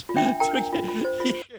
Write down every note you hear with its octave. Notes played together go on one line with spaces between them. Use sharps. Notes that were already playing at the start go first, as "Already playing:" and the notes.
F4
E5 G5
D4
A#4 G5 A#5
D4
F4
F4
C5
F4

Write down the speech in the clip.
tu vois qu'il il-